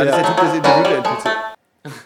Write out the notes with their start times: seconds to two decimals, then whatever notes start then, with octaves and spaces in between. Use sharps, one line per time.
0.13 F3
0.23 F#3 A3
0.37 F#3
0.44 F3
0.64 E3 C#4 F#4 A#4 D5
0.85 G3
1.05 G#3 A3
1.26 A3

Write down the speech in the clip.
Dann ist der Typ, der sie interviewt, der NPC.